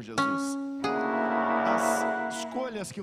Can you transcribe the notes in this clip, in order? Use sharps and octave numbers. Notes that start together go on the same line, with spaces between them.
C#4
D2 C#3 A#3 E4 G#4 F#5